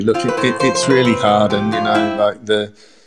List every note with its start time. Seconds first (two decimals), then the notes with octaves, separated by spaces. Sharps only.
0.14 C4 F4
0.28 B4
0.37 A2 C5
0.60 F3 C5
0.75 C5
0.82 C3
0.90 B4
1.05 C4
1.27 C3
1.50 F3 G4
1.72 G2 F4
1.94 C4 E4